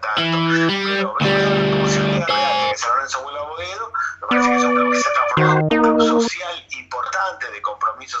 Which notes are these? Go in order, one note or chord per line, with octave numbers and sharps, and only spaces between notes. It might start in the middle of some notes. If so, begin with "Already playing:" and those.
E3
G3
D2 G3
C5 G#5
B3 D5
D#3 F#4 C5
A#3 D#4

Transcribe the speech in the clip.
tanto. Veo, veo, veo la posibilidad real de que San Lorenzo vuelva a Boedo, me parece que es un club que se ha transformado en un club social importante, de compromiso